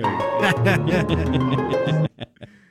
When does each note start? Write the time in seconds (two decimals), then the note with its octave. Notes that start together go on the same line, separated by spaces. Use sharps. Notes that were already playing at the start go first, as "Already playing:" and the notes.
0.04 A#5
0.20 C#5
0.39 G#4
0.57 A#2
0.70 D2
0.92 G#3
1.09 E2
1.26 C3
1.40 C6
1.58 G#4
1.73 C5
1.86 D#3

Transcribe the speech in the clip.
There you go. Yeah. One of those.